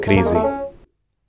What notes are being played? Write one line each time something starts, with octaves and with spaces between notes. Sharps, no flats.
A3
A#3
G#3
A3
C#4